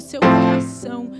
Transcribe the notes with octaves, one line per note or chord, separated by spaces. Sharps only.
A2 F3 C4